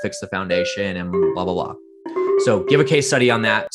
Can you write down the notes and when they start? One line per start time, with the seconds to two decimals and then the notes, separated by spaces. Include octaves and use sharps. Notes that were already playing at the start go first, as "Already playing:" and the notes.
Already playing: D5
0.51 C5
1.13 G4
1.22 E4
2.06 E4
2.16 F#4
2.27 G4
2.38 G#4
2.67 G4
3.30 G#4
3.46 D5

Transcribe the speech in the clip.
fix the foundation and blah, blah, blah. So give a case study on that.